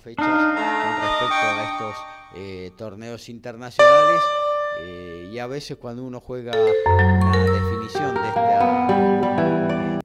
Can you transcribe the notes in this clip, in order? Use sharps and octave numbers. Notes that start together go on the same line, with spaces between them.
D4 D#4 F5
A3 A#5
D#5 D6
G5 C#6
D5
A4
C5
F#2
F#3
C#6
A#4
E6
G4
A#4
A#3
B3
G3
G3
E3
D5